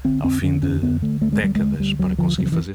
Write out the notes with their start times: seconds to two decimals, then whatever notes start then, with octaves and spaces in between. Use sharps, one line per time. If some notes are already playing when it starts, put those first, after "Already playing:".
0.05 D3 C4
0.24 F2 C4
0.44 D3 C#4
0.63 F2 C#4
0.82 D3 B3
1.02 D3 A3
1.21 D2 A3
1.32 G#3
1.41 D2 G3
1.55 D3 G#3
1.80 D2 G3
1.99 D2 F#3
2.18 D3 F3
2.38 C#3 F#3
2.45 F3
2.52 E3